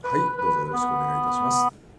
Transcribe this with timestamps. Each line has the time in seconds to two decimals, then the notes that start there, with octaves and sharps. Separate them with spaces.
0.04 B4
0.38 B4
0.73 B3